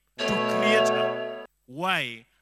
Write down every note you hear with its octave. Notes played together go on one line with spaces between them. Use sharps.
B2 A3 C#5